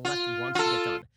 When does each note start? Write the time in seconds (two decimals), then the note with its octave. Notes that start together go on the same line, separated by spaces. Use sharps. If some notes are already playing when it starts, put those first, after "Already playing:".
0.05 F4
0.55 F4 A4